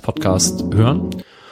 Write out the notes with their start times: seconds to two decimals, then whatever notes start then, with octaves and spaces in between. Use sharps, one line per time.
0.16 D#3
0.30 F2
0.45 F#3
0.59 F2
0.73 D#3
0.86 F2
1.01 F#3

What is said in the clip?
Podcast hören.